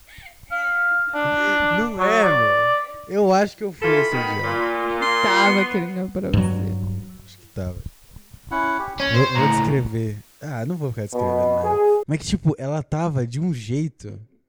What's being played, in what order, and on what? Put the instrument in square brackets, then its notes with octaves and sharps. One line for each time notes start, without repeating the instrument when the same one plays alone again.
[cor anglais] F5
D4
F#3
D5
[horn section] E3 F4 A4 [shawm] B5
[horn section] B2 D#3
A#2 F4
[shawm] C6
[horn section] B3
[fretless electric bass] G2 F#3
[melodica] C#4 E4 F#5
G4
[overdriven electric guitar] C#4 [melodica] C#5
[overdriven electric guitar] C5
[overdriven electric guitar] C#2 A2 [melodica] A#5
[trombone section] B2
G#4